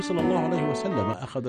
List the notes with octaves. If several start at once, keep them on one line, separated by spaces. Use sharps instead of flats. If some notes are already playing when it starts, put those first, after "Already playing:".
Already playing: D4
F#3 B3
A3
D#4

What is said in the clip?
صلى الله عليه وسلم أخذ